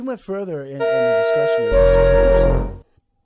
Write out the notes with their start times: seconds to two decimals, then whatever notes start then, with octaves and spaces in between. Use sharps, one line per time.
0.80 A#4 E5
1.72 F1 C#5